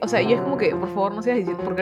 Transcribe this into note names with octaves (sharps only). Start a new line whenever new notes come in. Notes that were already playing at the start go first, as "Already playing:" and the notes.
A#2
C3
D3
F#3
F3
F3
F#3